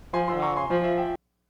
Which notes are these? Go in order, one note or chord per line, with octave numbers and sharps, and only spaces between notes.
F3 G#5 C6
C6 E6
A#5 C#6
G#5 C6
F3 F5 G#5
E5
E5 G5